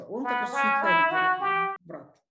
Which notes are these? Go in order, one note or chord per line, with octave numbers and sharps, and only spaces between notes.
B3
C#4
E4
F#4
G4